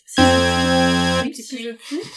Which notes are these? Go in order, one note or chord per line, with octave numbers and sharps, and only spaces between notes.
F2 C4 G#6